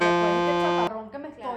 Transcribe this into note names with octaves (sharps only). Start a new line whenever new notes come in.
F3